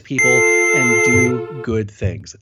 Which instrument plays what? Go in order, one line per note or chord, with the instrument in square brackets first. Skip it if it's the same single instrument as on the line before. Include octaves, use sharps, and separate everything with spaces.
[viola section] F4 A4 [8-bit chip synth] C7